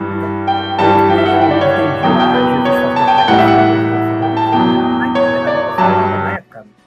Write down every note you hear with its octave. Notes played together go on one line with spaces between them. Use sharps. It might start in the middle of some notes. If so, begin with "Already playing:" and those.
Already playing: G2 E3 G3
G5
G2 E3 G3 A5
G5
E5
F#5
G5
D5
C#5
E2 B2 F#3 G5
G5
B4
C#5
A5
G5
G5
A2 E3 G3 F#5
E5
F#5
F#5
G5
A5
E2 B2 F#3 G5
C#5
D5
G2 F#3 A5